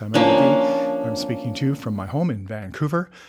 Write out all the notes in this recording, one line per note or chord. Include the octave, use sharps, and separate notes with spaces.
F3 A#3 C#4 D4